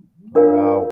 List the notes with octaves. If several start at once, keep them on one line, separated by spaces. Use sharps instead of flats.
D4 F4 A#4 C#5 F5